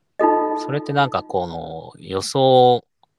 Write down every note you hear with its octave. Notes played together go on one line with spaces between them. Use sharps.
D#4 F4 A4 D#5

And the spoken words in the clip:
それってなんかこの予想